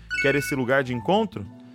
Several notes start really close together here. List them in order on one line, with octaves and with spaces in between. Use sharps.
F#6 E7 C#7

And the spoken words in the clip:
que era esse lugar de encontro?